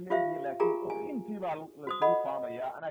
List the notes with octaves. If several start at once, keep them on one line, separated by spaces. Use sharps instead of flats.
F4 G4 C5 E5 F5
F4 G4 G#4 A#4 G#5 A#5
G#5
F#4 C5 D#6
A4 D#5 F#5 B5